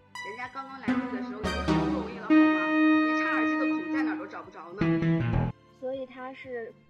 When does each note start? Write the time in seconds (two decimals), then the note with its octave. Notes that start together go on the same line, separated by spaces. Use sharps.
0.15 B5
0.88 B3 C4
1.44 D2 F#3 D#5 D#6 G6 D7
1.68 E3 G3 D#4 F#4
2.30 D#4 D#5
4.81 E3
5.02 E3
5.20 A#2
5.33 E1